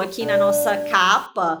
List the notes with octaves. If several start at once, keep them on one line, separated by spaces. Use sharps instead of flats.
B2 D4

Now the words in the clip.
aqui na nossa capa,